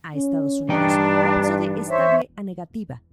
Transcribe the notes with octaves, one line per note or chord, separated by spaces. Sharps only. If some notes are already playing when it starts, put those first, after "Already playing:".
C#4
G2 E3 D4 D#4 G5
C5 C#5 E5